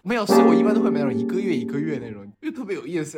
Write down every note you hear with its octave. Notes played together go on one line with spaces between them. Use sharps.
G3 A#3 C#4 G4 G#4 A5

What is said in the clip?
没有，所以我一般都会买那种一个月一个月那种，就特别有意思。